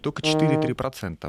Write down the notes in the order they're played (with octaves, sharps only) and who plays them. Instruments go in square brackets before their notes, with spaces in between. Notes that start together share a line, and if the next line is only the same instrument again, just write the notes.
[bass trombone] D#3